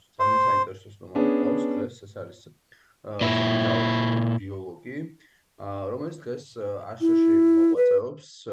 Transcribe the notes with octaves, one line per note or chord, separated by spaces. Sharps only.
C5
B3 C#4 D4 G#4
A#2 E4
E4
B4